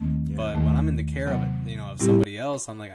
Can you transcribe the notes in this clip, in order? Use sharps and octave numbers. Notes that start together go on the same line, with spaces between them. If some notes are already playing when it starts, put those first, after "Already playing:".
Already playing: D#2 D#3 A3 C4
D#2 D#3 A3
C3 F#3 B3
A2 G3 C4 E4 G4